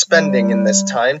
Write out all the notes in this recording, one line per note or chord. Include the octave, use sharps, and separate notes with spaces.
G3